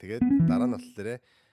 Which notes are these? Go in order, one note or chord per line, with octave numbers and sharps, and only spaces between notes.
B3
C#4
E3
B3